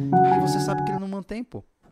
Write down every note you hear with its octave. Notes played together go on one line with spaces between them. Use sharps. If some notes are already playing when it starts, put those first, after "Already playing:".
Already playing: C#3
F#3 F#5
G#5
D3